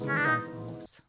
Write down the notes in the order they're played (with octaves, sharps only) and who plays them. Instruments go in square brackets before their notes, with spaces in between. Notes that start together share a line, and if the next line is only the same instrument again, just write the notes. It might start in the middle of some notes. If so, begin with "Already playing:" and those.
Already playing: [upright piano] G#2 E3 G#3 B3
[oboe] C#4
D4
D#4